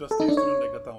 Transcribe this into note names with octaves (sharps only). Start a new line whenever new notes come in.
A4
D#4
D4
C#5